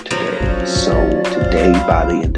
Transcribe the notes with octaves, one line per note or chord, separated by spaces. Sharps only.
F3 F#3
C#4 D5
C4 C5 F5
B5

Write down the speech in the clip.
today. So, today, by the end